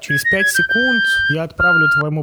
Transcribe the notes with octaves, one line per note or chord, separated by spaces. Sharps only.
G#6
A#6
G#6
G6
G6
F6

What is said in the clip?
через 5 секунд я отправлю твоему